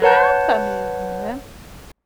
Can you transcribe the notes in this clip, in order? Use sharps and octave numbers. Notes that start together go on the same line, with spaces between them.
B4 C#5 F#5 A5 G6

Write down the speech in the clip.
grata mesmo, né?